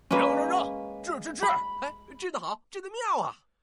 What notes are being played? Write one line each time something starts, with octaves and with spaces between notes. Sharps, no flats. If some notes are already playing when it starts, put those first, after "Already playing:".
G#3 A#3 C#4 B4
B5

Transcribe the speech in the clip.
扔扔扔，治治治！哎，治的好，治的妙啊！